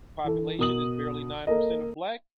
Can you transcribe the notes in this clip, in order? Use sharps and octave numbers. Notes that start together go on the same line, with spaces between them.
E3 A4
B2 A#4 D#6 F#7
A#3 A4 A#4 D#5